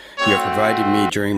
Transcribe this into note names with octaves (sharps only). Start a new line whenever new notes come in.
A3 C4 F#4 C#5